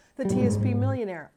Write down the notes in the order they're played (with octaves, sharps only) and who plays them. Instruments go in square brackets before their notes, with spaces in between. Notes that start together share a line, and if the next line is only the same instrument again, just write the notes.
[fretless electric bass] G3
A2
G2
G#2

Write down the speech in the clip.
the TSP Millionaire.